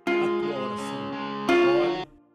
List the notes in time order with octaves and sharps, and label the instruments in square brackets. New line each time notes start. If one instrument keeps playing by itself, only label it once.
[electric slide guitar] G#3 [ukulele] F4
[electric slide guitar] G#3
C#4
G#3
[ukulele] F4 [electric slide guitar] C#5
[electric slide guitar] F#4